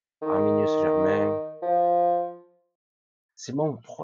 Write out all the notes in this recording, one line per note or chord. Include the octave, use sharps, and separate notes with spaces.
D#3
F3